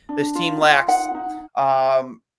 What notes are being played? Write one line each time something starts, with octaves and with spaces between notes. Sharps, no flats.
D4
F4
F4
D#4 F#5
D#4